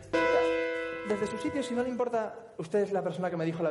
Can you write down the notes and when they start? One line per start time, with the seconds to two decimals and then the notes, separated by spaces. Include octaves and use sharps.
0.13 E4 B4 C5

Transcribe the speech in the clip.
Mira, desde su sitio, si no le importa, usted es la persona que me dijo la